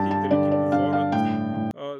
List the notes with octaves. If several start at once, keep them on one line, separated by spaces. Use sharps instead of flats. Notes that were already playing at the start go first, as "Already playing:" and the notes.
Already playing: G2 G3 G5 A5
A5
D3 D5
D5
G2 F5
F5
A2 G5
A2